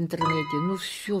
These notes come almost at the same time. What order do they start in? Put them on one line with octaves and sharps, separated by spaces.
B5 D#6 C7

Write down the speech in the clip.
интернете, ну все,